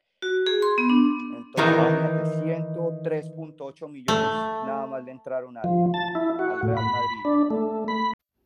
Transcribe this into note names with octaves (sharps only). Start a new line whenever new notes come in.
F#4
G#4
C6
B3
D4
D#3 E3 D#4 A#4
A3
F3
A5
E4
F#4
A2
B5
D4
A3
B5